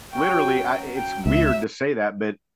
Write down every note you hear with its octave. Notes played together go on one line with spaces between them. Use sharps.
F#3 C#4 F#4 G5
G5
C#2 E5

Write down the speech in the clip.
Literally, I, it's weird to say that, but